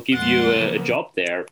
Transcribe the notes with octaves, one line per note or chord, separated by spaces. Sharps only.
F2 G#3 A3 F#5 C6 A6
C#3 F3 F#3 A#3 B3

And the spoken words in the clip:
give you a, a, job there.